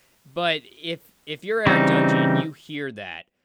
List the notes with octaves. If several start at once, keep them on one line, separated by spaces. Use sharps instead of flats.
C#3 E3 G3 C4 D#4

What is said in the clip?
But if if you're Eric Dungey and you hear that,